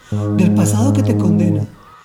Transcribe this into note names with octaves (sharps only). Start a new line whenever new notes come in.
G#2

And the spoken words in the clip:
Del pasado que te condena